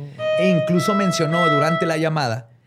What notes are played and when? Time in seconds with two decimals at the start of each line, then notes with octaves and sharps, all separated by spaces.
0.19 D#5
0.76 E5
1.31 E5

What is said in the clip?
E incluso mencionó durante la llamada